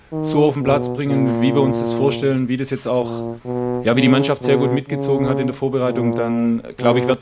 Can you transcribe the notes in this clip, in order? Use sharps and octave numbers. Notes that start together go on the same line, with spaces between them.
D#3
B2
A#2
A#2
B2
C#3
B2
C#3
A#2
B2